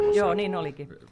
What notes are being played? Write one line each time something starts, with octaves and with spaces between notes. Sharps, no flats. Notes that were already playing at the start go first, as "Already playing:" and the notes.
Already playing: G#4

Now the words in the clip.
joo, niin olikin.